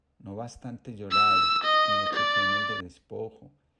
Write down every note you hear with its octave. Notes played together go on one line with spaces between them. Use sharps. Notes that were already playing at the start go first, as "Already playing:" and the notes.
E6
D#5
D5